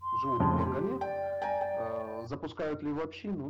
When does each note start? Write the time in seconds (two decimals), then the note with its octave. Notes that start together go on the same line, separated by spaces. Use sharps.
0.01 C6
0.39 F1 F2 C#3
0.66 G4
1.01 D5 G5
1.42 G5 G#5 A#5
1.61 G5